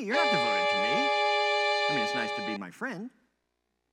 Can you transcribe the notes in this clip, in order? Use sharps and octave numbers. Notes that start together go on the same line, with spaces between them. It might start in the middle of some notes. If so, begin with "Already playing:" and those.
G#4 D5